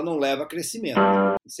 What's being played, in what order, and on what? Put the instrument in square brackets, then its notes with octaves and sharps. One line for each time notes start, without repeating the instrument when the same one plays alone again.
[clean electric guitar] G2